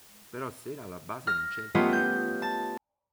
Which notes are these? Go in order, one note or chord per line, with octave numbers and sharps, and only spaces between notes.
F6 A#6
A3 B3 C#4 F4 G4 D#5
G6
A5